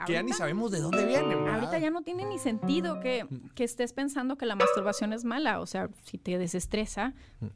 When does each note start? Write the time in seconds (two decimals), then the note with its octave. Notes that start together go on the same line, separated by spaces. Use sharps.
0.09 F4
0.71 E4
0.93 B3 F#4 D5 E5
1.15 D3 D#4 A4
2.21 C4
2.62 F#3
2.94 D#5
4.60 B4 C#5 D5 D#6 E6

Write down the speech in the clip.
que ya ni sabemos de dónde vienen. ¿verdad? Ahorita ya no tiene ni sentido que, que, estés pensando que la masturbación es mala. O sea, si te desestresa,